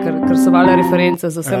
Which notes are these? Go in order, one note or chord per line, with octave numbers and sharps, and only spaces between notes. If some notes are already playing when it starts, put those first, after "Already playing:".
Already playing: G3 C4
C4
F3 A#5